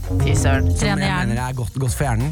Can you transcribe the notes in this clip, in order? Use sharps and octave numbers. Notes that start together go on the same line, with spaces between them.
F#2
C#3
G#2
F2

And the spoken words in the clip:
Fy søren. Som jeg Trener mener er godt, godt for hjernen.